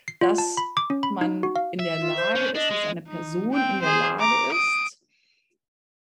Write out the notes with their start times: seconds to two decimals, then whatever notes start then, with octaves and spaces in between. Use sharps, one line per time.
0.08 C7
0.21 F4
0.38 A5
0.57 B5
0.77 D6
0.90 C#4
1.03 B5
1.21 D#4
1.43 F#4
1.56 F5
1.79 E5
2.01 F4
2.17 C5
2.35 C#4 D4
2.55 D4 D#5
2.70 G#3
3.08 D#4
3.51 C4 G5
3.82 G#4 C5
4.20 A#5 D6
4.52 D#6 D7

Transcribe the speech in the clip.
dass man in der Lage ist, dass eine Person in der Lage ist,